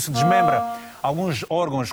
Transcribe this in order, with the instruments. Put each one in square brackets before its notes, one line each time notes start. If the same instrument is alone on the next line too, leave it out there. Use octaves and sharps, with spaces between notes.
[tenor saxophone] A#3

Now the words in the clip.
se desmembra alguns órgãos,